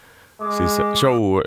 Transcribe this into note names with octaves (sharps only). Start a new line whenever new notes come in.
G#3 D6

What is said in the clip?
siis show